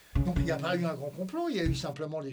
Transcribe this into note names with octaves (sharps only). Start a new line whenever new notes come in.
C#3
C#3
C#3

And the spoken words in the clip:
Donc il n'y a pas eu un grand complot, il y a eu simplement des